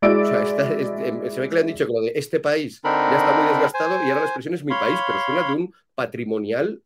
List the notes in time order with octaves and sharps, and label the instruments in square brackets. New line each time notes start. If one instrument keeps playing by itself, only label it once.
[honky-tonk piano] G#3 E4 F#4 D5 E6 D7
[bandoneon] D3 C4 D4 D#4 A#4 B5
C5 G#5
C#5 F5 B5 C6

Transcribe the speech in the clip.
O sea, em, se ve que le han dicho que lo de este país ya está muy desgastado y ahora la expresión es mi país, pero suena de un patrimonial